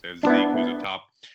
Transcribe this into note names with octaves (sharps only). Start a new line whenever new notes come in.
B3 D4 E4